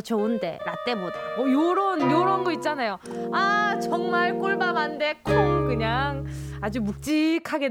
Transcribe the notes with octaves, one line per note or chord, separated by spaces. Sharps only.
C5
D5 D#5
A#3
C#3 B3 F4
F3 G3 A#3
C#2 D#4 G#4 D5